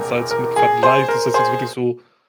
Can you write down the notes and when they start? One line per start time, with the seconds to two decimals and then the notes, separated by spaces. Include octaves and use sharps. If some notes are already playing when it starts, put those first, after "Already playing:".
Already playing: E1 E2 C3 A#4
0.31 A#4
0.56 G#4
0.83 G#4 C5
1.08 A#4
1.34 G#4 C5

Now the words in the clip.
es da jetzt mit vergleicht? Ist das jetzt wirklich so,